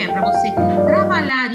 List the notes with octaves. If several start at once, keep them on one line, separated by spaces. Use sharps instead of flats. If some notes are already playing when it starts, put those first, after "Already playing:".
Already playing: F3 A3 D#4 A#4
G5
F5
G5
G2 F3 A#3 D#4 F5
D5
D#5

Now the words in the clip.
é? Para você trabalhar